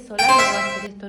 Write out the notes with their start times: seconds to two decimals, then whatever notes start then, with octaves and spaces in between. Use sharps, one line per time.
0.19 G5
0.29 C5
0.39 E5